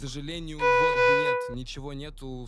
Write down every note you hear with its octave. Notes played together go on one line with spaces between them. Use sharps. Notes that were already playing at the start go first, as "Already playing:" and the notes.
B4
B4